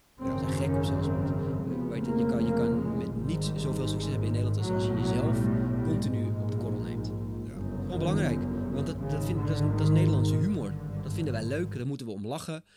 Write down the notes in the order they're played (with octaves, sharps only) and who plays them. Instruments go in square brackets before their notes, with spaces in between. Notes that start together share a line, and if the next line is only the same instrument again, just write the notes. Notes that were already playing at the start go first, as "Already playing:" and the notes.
[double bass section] G#1 F#2 C#3 C4
C#4
C4
F1 F2 C#3 B3
A#3
A#3
G#3
G#1 G#2 G3
B1 A2 F#3
F#3
G3
G3
A#1 G#2 G#3
G1 F#2 C#3
D#3
D3
C#3
G#1 G#2 C#3
D3
D#3
D#3
G#1 G2 D3